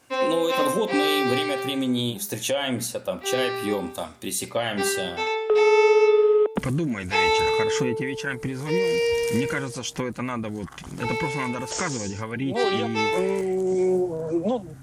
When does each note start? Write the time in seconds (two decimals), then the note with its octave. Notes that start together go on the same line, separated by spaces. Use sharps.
0.11 C4
0.49 C4
0.89 G4
3.22 G4
4.78 G4
5.17 A4
5.56 A4
7.11 A4
8.67 A#4
11.00 A4
12.56 G4
12.95 A4